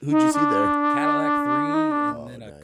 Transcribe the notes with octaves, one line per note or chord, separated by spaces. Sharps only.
D#4
D4
D#4
D4